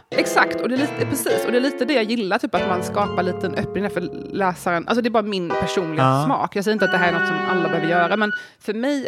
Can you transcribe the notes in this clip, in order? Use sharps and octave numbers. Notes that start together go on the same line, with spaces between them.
E3 F3 G#3 C4
B2 D#3 A3 A#3 E4
C4 C#4 F4 A4 C#5
F#1 G#2 F#3 A3 A4 B4 D5 F#5
G#4 F5 C6
C#2
G4 B4 D#5
G3 F#4 F#6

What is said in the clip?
exakt. Och det är lite, Mm. precis. Och det är lite det jag gillar, typ att man skapar lite en öppning för läsaren. Alltså det är bara min personliga Ja. smak. Jag säger inte att det här är något som alla behöver göra, men för mig